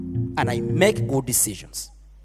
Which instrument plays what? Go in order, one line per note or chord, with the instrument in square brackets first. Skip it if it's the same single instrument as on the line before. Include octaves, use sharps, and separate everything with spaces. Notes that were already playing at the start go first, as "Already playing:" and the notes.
Already playing: [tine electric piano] F2 F3 G#3 C4 F4
[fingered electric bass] A#2
[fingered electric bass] G#2 [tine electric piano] C3 F3 G#3 F4 A#4
[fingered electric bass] A#2
A#2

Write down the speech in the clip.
and I make good decisions.